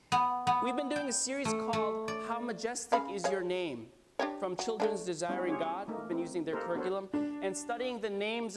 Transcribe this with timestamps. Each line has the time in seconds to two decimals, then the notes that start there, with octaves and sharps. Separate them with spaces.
0.12 B3
0.47 B3
0.96 G5
1.45 A3
1.73 A3
2.08 D5
2.92 C#3 F5 B5
3.24 G#3 C#5 F5
4.19 D4 G4 C#5
4.59 F#3
4.80 A3 A#3 D4
5.28 G3 B3 C#4 E4 C#5
5.48 C#4 F4 G4 G#4 C#5
5.88 A3 A#3 D#4
6.12 C4
6.53 A#3 D#4 G4 A4 A#4 C5
6.75 B3 D4 F#4 A4 C5 C#5
7.14 D4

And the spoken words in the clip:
We've been doing a series called How Majestic is Your Name, from Children's Desiring God. We've been using their curriculum and studying the names